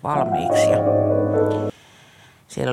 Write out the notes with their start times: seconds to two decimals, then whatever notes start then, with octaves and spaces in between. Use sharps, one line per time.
0.13 F3 E5 F#5
0.32 F5 G5
0.49 G#2 C#5 D#5
0.68 C5 D5
0.86 G#2 C5 D5
1.10 B4 C#5
1.22 G#2
1.33 A4 B4